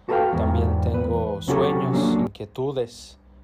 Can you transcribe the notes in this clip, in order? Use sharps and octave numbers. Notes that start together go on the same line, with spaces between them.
F#4 A4 B4 D5 F5 G5
E2 G#2
B4
C3 F#3 C#4 F#4 G4 A4
F#3 A#3 C#4 D4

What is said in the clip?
también tengo sueños, inquietudes,